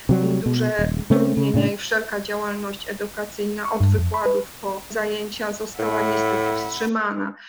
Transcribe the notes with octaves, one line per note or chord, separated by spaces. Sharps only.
C3 F#3 G3
B2
D#1
C#3 A3 C4 C#4
C#3
A2 C#3 D4
C#6
G2
F2
B5
B4
A2 E5 F#5 B5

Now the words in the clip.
duże utrudnienia i wszelka działalność edukacyjna od wykładów po zajęcia została niestety wstrzymana.